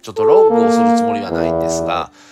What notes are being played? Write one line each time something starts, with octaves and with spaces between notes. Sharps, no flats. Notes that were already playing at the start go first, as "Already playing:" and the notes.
A4
A#3
E2